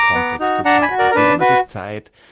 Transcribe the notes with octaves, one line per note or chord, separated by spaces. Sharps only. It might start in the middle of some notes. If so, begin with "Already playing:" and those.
Already playing: A#5 D6
B3
D#4 F#4
D4 F#5 A#5
G#5 B5
F#4
A#4 D5
A#4
D4 B4
F#4 B4